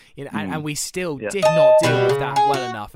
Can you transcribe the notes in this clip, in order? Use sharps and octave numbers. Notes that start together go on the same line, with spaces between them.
D#5 A5
B2 G3 F#4 G4
C#3
G#4
F#4